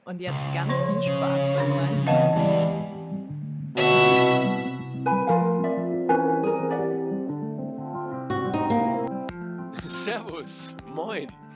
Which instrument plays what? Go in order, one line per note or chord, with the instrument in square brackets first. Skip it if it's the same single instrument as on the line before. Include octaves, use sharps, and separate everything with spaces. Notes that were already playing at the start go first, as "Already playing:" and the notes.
[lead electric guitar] C#2
[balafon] F3 C5 C6 [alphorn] C#5
[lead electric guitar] C#3
[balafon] D3 D4
[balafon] B3 B4 F5 [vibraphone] D#5 F#5 A5
[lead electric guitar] E2 E3 [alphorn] G3 [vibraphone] G#3 D5
[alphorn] B2 [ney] F#4 [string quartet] E5 F#5
[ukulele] B4 G#5 B5
F4 F#4 A#4 F5
D5 E5
C#4 A#4 B4 G#5
G#4 A#4
C#5 D5 E5 F#5
[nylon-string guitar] F#4
D#4
A#3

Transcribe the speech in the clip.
Und jetzt ganz viel Spaß beim Reinhören. Servus, moin,